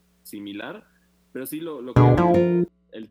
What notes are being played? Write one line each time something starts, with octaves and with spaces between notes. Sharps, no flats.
D2 B2 D4 G#4
F3 E4
F4 A#4